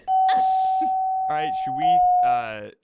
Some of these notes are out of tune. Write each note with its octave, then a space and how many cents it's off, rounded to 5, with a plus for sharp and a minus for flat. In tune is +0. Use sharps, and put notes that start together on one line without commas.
F#5 +40
F#5 -40